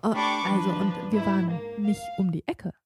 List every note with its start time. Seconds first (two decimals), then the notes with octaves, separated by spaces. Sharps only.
0.13 A3 D4 G4 B5 C#6 D6
0.46 F3 D4 B4
1.11 G#2 E4
1.50 A#3
1.84 F5